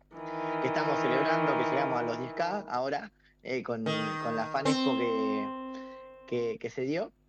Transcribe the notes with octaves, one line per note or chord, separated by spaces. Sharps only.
D#3 E3
D#3
C4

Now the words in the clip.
que estamos celebrando que llegamos a los 10K ahora eh, con, con, la Fan Expo que, que, se dio.